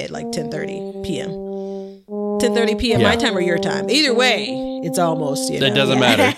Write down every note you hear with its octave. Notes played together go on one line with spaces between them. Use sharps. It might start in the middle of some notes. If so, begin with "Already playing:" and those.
A#3
G3
G3
G#3
A#3
G3
G#3
C4
C4
G#3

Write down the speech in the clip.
at like 10:30 p.m. 10:30 p.m. my time or your time. Either way, it's almost you know. It doesn't yeah.